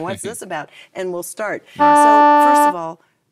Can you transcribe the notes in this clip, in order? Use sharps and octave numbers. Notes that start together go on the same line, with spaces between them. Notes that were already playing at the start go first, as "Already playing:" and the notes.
D4